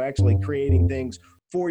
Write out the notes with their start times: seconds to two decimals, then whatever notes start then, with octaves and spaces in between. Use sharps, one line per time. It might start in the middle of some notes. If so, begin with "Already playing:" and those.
0.18 G2
0.69 F2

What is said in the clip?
actually creating things for